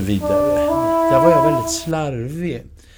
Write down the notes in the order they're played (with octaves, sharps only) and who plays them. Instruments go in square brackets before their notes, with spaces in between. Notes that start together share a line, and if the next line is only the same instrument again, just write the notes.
[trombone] D4
E4